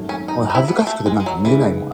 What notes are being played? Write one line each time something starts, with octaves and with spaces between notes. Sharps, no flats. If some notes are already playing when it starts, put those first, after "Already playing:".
Already playing: G#1 F#2 D#3 F#3 A3
C#4
D#4
D#4
E4
B3
A3
G#3
G#3
F#3
C#3 E3 G#3 D#4 G#4 B4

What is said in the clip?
ほら恥ずかしくてなんか見れないもん。